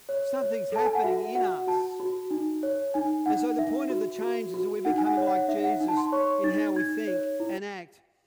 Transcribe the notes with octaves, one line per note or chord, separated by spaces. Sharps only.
C#5
C#5
A4 A5
G#5
F#5
F#4 E5
F#4 F#5
F#4 A5
F#4
D#4
C#5
D#4 G#5
D#4 F#5
D#4 E5
F#4
F#4
F#4
D#4 F#5
G#5
F#5
C#5
F#5
D#4 E5
F#5
D#4
A5
C6
C#5 C#6
D#4 A6
D#4 G#6
C#5
E4